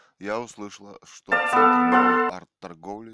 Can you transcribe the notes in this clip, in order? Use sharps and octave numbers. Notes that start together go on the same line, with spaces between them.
D5 F5 A5
B3 A4
A4 F#5 A5 C6